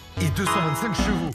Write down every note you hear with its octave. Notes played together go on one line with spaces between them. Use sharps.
F#2
E3 G#4 A#5 C6 D#6
A#1 G3 B3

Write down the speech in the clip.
et 225 chevaux.